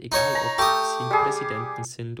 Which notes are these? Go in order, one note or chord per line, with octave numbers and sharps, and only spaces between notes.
D#4 C#5
A#5
A3 G4 D#6
G3 G#4